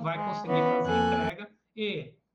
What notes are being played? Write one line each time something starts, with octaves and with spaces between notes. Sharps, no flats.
G#3
E3 B3 C#4
F2 A#3 A4 G#5 F#6